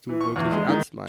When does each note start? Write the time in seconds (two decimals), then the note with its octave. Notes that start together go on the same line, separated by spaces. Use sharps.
0.09 E3
0.21 C#6
0.36 E2
0.52 G#3
0.68 D#3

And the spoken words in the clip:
du wirklich ernst meinst.